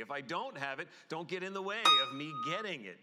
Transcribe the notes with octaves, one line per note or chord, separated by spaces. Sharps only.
D#6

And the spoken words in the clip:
If I don't have it, don't get in the way of me getting it.